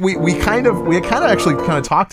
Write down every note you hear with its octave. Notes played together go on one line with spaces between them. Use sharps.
D2 D3 F3 A#3 D4
F#2 F3 A#3 B4 B5
B4 B5
D5 D6
F#2 F3 A#3 D#5 D#6
D5 D6
B4 B5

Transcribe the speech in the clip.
we we kind of we kind of actually kind of talked